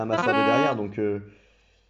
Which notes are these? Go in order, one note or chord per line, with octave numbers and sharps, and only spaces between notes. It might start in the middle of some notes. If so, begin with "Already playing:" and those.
E4
F3
B3
F#4
C#4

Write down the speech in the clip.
un Master 2 derrière. Donc, euh,